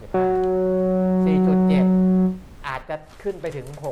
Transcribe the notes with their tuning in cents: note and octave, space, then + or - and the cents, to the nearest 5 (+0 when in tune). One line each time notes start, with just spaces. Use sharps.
F#3 +5